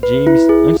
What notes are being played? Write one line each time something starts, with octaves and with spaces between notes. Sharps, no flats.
B4
E4
G#4